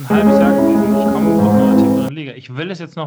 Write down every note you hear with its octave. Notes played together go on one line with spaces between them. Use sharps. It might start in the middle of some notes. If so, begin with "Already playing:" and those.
G#3
C#4
C#4
E4
G#3
C#4
G#3
E3
G#2
C4
E3